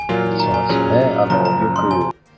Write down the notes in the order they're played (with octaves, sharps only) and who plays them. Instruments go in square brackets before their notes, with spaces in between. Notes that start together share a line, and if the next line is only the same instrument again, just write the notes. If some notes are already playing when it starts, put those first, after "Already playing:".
Already playing: [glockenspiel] G#5
[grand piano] A#2 F#3 A#3 F4
[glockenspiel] A#5
G#5
[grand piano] A#2 F#3 C#4 G#4
[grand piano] F#1 F#2 C#3 F3 [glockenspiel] A#5
[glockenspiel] A#5
C6
[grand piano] C3 F3 [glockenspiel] G#5